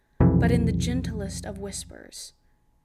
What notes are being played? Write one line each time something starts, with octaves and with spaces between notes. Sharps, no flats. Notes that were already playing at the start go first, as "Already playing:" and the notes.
B1 F2 C3 E3